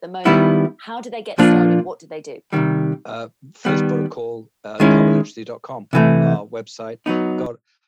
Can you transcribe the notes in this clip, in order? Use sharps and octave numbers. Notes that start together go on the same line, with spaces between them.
D#3 G3 B3 E4
A#2 F3 A#3 D4 F4
C3 D#3 G3
D#3 G3 B3
D#3 G#3 C#4 E4
C3 E3 A3
F#3 B3 D#4